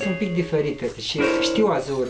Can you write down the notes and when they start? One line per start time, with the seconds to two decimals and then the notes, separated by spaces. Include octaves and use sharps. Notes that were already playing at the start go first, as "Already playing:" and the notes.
0.01 G#4 C#5
1.19 D4 E4 A#4 C5 C#5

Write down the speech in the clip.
sunt un pic diferite și știu Azur